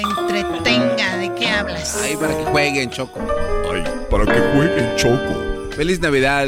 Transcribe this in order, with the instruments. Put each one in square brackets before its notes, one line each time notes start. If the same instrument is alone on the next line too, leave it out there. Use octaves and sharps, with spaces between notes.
[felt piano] D6
F4
E3
B2
C#5
F4
F#1
G#3
D#3
F#4
[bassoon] D#3 [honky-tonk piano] A3 C4
[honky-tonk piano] D5
[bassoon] G#4
[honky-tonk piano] B3 C4 [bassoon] D4
[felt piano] F1 A#4 G#6 [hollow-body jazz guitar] D4 [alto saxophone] G4